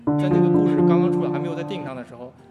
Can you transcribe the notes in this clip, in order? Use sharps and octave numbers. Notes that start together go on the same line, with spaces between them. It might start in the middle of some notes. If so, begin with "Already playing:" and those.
D3
F3
D3
F3